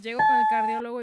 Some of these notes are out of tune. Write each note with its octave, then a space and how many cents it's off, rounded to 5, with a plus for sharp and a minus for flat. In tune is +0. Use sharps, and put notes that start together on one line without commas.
A5 -30